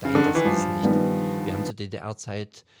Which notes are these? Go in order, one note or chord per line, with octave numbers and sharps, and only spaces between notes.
C#3
D3
D#3
E3
G2 F3
D#3 G3 B3